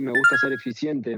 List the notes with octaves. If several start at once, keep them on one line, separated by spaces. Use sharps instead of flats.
A6
F6
G#6